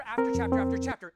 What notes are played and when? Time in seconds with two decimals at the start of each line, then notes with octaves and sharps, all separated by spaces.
0.18 C4 A#4
0.35 F2
0.52 C4